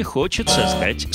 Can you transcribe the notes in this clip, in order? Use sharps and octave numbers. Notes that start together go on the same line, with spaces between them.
D3 F#3 A#3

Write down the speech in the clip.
хочет создать